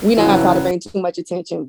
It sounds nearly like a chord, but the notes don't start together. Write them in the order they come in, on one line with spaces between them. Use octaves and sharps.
E3 F#3 C#3 G2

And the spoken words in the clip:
We're not trying to bring too much attention.